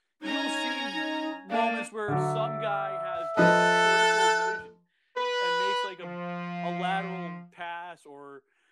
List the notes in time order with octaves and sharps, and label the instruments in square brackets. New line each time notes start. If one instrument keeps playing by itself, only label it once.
[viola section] C#4 G#5 A#5 [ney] D#4
[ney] D#4
[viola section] A#3 D4 [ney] F5
[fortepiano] D3 F#3 [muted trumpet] E5
[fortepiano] F3 B4 D#5 [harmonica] A4 [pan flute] F#6
[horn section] B4
F3